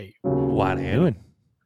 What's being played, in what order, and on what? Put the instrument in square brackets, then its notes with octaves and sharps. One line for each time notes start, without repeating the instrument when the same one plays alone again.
[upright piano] D#2 C#3 F#3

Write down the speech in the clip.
Y... Whatever.